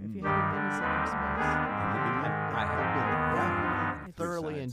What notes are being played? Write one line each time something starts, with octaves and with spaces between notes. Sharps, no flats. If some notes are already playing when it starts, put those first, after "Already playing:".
G2 D#3 G3 G4
D3 G3 D4
D#2 D3 G3 C4 D#4 B4
D2 D3 G3
D#2 D#3 B3 D4 G#4
G#2 G3 C4
D3 F3 C4 G4
G#2 D#3 G#3
F2 D3 G#3
G#2 F3 C4 D#4 G4
D#2 D#3 B3 G#4
G2 F3 G#3 C4 F4
G2 F3 B3 D#4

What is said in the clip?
If you haven't been to Second Space, Mm. Have you uh, been there? I, I have been there. Yeah. Yeah, three it's- Thoroughly sides.